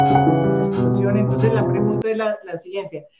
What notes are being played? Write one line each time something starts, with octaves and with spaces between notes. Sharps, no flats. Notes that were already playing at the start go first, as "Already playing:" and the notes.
Already playing: C#3 F#5
C#3 F#5
E3
G3
G3
B2
G3
B2
C3
C3
F3
G#3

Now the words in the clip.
es la, situación. Entonces la pregunta es la, siguiente.